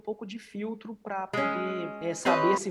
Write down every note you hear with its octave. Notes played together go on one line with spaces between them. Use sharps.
G#3 C#4
C4 G4 B4 C#5 D#5